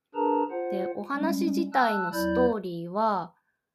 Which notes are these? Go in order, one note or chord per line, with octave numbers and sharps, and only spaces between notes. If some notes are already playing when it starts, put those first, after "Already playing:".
D4 G#4 A#4 B4 A5 A#5
F4 C5 F#5
G3 G#3 C#4
A5 E6 F#6
E2 F#3 E4 D5 B5 G6